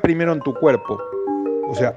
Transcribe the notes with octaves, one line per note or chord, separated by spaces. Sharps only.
C#5
C6
B4
A#5
C#6
B4
G4
D4
A#4
G#5
D5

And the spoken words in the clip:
primero en tu cuerpo. O sea,